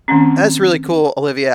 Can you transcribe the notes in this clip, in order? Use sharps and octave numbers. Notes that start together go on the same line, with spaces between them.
D#3 A3 C4 C#4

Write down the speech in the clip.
That's really cool, Olivia.